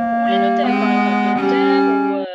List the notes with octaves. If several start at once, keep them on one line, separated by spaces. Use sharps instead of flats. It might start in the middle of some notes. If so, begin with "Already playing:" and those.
Already playing: A#3
G3
G#3 B3
C4
B3
G3 C#4